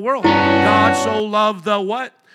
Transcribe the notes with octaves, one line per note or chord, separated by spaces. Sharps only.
G2 B3 C#4 E4 F#4 C#5 D5 A5